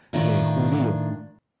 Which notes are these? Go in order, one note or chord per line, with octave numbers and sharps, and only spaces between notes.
A2 D#3 D4 F4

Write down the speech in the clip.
eh, judío.